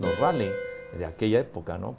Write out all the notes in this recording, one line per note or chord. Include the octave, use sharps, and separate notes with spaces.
B4 C5